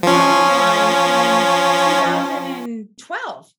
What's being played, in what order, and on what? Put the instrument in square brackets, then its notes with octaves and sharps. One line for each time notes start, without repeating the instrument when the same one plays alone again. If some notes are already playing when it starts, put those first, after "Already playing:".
[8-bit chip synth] F3 C#4